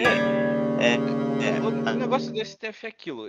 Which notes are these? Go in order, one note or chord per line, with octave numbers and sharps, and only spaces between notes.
D#2 C#3 G3 D6 G#6 B6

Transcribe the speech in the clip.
é- é, é, o, o negócio do STF é aquilo.